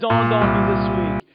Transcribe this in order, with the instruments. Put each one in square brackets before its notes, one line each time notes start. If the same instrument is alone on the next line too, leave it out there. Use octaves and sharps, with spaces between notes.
[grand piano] A#2
C2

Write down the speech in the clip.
dawned on me this week.